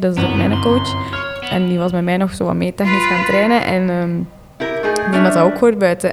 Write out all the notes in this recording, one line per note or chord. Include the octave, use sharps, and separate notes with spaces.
G1 C2 F#2 B3
C6
C#5 F6
B3
F4 B4
E4 G4 A#4
A3 D#4 G#4
C#4 D4 E5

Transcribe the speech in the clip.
Dat is ook mijn coach. En die was met mij nog zo wat mee technisch gaan trainen. En ehm, die had dat ook gehoord buiten.